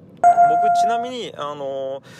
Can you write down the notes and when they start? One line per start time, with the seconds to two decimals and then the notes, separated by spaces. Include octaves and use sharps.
0.24 F5